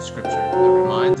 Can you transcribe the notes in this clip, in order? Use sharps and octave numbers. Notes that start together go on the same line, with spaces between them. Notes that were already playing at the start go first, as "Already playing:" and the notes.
G5
F#3